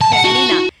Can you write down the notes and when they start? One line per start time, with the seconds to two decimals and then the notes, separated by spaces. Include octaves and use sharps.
0.01 A5
0.13 F#5
0.24 F#4